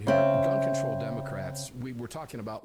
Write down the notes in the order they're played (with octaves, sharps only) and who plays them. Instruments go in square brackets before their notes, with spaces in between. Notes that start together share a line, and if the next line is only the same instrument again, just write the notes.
[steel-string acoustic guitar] C#3 C4 E5